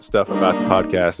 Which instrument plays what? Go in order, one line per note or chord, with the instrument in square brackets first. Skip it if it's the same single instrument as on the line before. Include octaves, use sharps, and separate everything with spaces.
[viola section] G3 A#3 D4 D#4